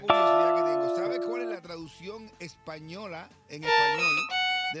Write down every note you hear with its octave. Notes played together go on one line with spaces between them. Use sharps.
F4 D5 E5 A5 D6
A#4 A5
D#6 E6
F#5